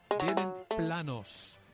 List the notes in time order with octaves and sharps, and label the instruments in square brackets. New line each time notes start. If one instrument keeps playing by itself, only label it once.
[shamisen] G#3
F#3
E3
F#3
A3